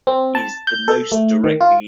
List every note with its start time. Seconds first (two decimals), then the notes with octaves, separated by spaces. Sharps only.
0.07 C4
0.35 A5
0.67 G6
0.88 A4
1.12 A3
1.44 D#3
1.61 F4